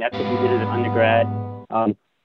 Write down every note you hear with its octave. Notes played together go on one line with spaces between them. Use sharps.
G#2 B3 G4 F5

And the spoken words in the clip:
That's what you did as an undergrad. Um,